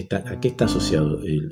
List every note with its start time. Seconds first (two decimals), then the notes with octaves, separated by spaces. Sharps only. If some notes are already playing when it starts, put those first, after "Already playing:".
0.22 B2
0.60 G#1 D4